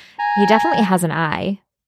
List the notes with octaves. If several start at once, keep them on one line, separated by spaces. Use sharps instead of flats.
G#5 A#5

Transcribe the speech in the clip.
he definitely has an eye.